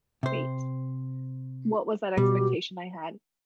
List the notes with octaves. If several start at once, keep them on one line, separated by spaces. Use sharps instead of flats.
C3 C5
B2 G3 G4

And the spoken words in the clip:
wait, what was that expectation I had